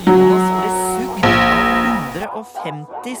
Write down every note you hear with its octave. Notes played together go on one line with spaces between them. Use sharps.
F#3
A#1